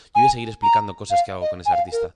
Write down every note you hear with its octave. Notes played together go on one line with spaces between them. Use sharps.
G#5
A#5
F5
D#5
G#5
F5
A#4